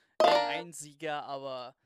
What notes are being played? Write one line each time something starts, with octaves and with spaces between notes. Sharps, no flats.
D4 A#4 D5 D#5 F5